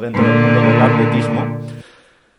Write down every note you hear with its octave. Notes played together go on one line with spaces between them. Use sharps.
A#2 D3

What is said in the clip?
dentro del mundo del atletismo